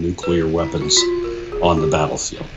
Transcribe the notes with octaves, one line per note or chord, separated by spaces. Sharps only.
B4
E4
F#4
F4
A#4
G#4
G4
G#5